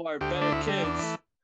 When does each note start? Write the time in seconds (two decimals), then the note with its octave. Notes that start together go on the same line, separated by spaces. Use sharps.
0.21 D2 G4
0.37 D3 A3 D4
0.52 D2 E4
0.68 D3 G3
0.84 E2 D4
1.00 E3 A3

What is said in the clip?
our better kids.